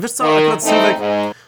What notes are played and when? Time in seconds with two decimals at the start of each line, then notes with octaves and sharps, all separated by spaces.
0.20 D#3
0.63 E3 A3 C4 D#4
0.97 G#2